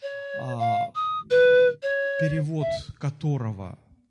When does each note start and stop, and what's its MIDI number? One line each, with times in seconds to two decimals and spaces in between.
0.02 0.51 73
0.59 0.83 77
0.95 1.18 87
1.30 1.68 71
1.82 2.36 73
2.60 2.75 76